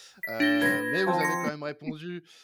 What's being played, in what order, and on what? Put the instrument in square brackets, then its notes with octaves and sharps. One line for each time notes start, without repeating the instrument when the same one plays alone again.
[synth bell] B6
D4 A#6 G7
[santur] B4 C5 [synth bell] G#6 A#6
[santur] F3 C4 C5
[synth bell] C6 A#6 C#7